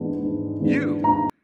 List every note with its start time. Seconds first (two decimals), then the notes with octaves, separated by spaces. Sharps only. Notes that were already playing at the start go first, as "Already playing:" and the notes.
Already playing: G#2 E3 G#3 B3 D4
0.18 G#2
0.60 E3 G#3 B3 D4
1.04 G#2 A#5